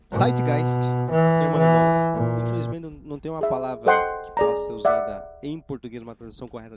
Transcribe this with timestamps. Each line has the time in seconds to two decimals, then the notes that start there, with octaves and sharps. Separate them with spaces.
0.12 B2
1.11 E3
1.57 E3
2.13 A#2
3.41 G#4 E5
3.86 A4 C5 D#5 F#5 G5 C6
4.37 G#4 D5 A#5
4.85 D5 E5 F#5